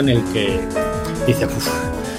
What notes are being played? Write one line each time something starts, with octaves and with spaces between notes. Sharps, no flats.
F#2
A3
A3 D#5
E3
C#5
C#3
E2 B4
A3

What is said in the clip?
en el que dices, uff,